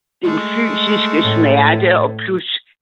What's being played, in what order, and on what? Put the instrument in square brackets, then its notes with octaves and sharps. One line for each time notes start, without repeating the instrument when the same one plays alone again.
[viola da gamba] G#3 A3
[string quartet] A2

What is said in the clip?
den fysiske smerte, og plus